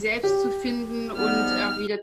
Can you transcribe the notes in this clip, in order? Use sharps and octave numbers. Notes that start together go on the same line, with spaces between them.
G4
F3 G3 B3 D#4 F6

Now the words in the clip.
selbst zu finden und auch wieder